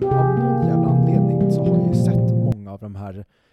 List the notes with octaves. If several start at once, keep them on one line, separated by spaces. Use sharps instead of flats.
G4
C3 G#4
A#3
E3
C3
G3
G3
F3 G4
A#2
A#2